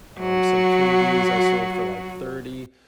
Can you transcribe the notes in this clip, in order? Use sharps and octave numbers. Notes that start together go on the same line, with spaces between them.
F#3 F#4